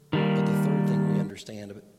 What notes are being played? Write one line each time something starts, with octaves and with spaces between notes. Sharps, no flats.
D#3 G3 A#3